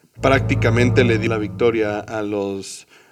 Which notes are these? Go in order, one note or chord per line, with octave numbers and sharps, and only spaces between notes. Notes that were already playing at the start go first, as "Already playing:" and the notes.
A1 F#2